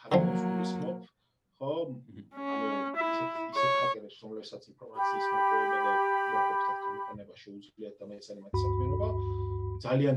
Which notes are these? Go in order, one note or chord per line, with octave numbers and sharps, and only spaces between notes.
D3 D#3 F3 F#3 A#3
C#4
E4
C#5
G4 B5
D2 G2 F#4 B5